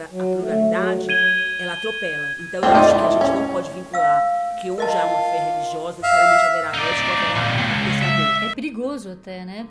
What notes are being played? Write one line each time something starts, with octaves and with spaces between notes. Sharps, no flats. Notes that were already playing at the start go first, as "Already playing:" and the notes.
F#3
A3
F#3
G#6 D#7 G7
A3 C4 D4 F4 G5
D#4 D5 C6 D6
E4 A5
C#4 C#5
F5 E6
F4 A#4 D#5 A5
E5 F5
D#4 D5
A#2 C4
C#2
E5